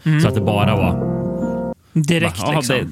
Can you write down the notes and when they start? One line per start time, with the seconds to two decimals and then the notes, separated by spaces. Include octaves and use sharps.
0.23 C3
0.42 F3
0.62 C2
0.82 A#3
1.02 F3
1.22 C2
1.42 A#3